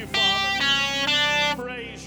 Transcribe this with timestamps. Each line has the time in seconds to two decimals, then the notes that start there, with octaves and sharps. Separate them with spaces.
0.15 G4
0.61 C#4
1.07 D4